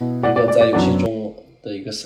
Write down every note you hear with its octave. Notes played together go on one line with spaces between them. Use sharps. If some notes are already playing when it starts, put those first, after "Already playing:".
Already playing: B2 B3 E4
D5 F#5
D5
D5
D5
F#2 F#3 B3 D4 D5 F#5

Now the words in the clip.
一个在游戏中的一个